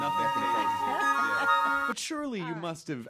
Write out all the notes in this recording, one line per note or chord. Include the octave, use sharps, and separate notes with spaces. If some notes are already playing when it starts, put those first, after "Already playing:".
Already playing: A#5 D#6
C#5
C#4
C#4
G#4
C#4 D#6 G#6
C#6 F6
A#4
C#6 F6
C#5
A#5 D#6
C#4 C#6 F6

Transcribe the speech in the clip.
Nothing, Nothing fazes you. Yeah, but surely you must have.